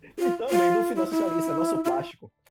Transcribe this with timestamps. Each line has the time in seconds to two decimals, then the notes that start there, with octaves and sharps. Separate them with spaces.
0.19 F4
0.50 F4
0.96 E4
1.11 E4
1.84 E4
1.88 F4